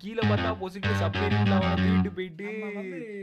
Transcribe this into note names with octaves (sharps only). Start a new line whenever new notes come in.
G#2
F2
G2
F#2
G#2
G2
F2
F#2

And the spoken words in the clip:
கீழே பார்த்தா பொசுக்குன்னு சப்மெரின்ல அவனை தூக்கிட்டு போயிட்டு